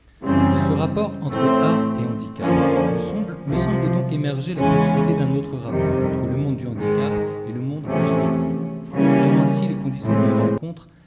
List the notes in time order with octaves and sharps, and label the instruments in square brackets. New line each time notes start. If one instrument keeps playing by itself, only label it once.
[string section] F#2 C#3 E3 G3 C4
A2 E3 A3 C4
F2 D3 F3 A#3 C#4
C2 C3 F3
E2 C#3 E3 G#3 C#4
F2 C3 D#3 G3
G#2 D#3 G#3
E2 C3 F3 A3 C#4
C#3 E3 G3 A#3 C#4
A2 E3 G#3 C4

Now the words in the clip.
De ce rapport entre art et handicap, me semble, me semble donc émerger la possibilité d'un autre rapport entre le monde du handicap et le monde en général, créant ainsi les conditions d'une rencontre